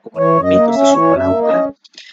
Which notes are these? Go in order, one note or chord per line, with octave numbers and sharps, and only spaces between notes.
E3 C#5
F#2
D#5
A#3
E5
C#4
E3 C#5
F#2
E5
A#3
D#5
C#4